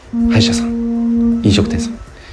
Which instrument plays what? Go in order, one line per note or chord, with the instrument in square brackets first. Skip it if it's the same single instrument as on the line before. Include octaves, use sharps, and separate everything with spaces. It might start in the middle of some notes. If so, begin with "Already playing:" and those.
[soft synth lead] A#3
G#3
A#3